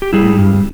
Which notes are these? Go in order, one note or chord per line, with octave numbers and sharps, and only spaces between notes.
G4
G3 E4 G#4
G2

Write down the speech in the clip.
mm,